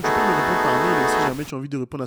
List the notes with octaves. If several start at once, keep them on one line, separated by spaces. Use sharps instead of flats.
A3 B3 D#4 F#4 G#4 A4